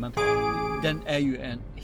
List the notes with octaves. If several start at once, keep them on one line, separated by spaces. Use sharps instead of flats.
A1 G#4 D6 D7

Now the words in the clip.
Men den är ju en